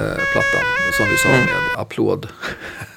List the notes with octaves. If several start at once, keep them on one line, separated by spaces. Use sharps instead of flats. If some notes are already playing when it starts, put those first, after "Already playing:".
C#5
C#5
B4
C#5
C#5
C5
C5
B4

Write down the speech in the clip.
plattan. Som vi sa med applåd